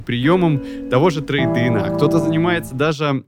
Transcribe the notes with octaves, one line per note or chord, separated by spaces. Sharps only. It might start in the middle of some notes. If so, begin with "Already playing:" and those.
A#3 C#4 B4
A2 E3 G3 E4